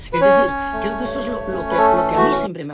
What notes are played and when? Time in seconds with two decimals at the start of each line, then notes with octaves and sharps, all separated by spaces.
0.13 B4
0.21 C#4 C#5
0.47 C#4
0.73 A3
0.99 G2
1.26 A3
1.51 C#4
1.70 B4
1.78 A3 A4
1.97 A4
2.04 E3
2.17 F#4
2.31 C#4